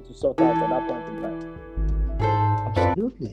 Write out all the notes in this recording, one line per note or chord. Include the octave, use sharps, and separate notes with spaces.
E3 A4
G#1
G#2 G#4 A4 C5
F#2 C4 F4 A4 B4 D5